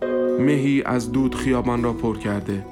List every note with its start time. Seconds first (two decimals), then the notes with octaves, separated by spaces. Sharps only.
0.02 B2 C5 D#5
0.87 B1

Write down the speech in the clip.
مهی از دود خیابان را پر کرده.